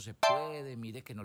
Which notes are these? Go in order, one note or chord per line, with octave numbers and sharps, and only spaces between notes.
D5 E5 G5 A5 C6